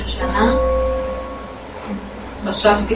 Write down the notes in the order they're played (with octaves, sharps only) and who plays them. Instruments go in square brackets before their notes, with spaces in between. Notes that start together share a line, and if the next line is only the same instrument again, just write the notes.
[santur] C4 C#5 F5 A#5